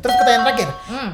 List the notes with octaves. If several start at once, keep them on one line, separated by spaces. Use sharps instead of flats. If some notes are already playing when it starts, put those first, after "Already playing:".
F#5
G6
E6
C#6